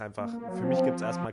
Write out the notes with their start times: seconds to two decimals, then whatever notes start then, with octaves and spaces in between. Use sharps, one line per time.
0.19 A#3
0.33 A#3
0.48 F#3
0.64 F3 C4